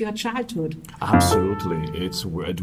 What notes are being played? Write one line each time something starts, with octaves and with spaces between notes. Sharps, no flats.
F2
A4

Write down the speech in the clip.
your childhood. Absolutely, it's it